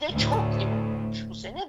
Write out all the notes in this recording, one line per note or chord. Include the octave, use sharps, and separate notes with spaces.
D2 A2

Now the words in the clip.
de çok limon olmuş bu sene